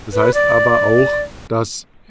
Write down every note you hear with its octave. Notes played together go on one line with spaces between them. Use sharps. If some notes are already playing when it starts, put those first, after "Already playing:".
B4
D5